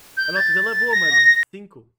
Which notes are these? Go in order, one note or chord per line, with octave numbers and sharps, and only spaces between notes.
G6
A6
A#6